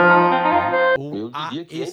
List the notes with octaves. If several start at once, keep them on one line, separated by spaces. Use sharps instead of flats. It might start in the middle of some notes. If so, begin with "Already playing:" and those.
Already playing: F3
D#4
C4
D#4
F4
C5